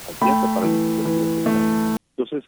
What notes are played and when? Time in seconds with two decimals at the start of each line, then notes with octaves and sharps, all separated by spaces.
0.21 A3 G5 B5
0.63 E3
1.05 E3
1.46 A3